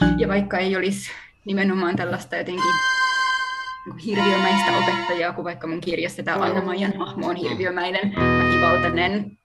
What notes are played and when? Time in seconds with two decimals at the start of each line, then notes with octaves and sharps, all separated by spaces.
0.01 B1 E3 F#3 D4 G#5 F#6
2.57 C6 G6
4.16 F4 F5 A#5 B5 C#7
6.35 G3
8.17 E2 B2 D#5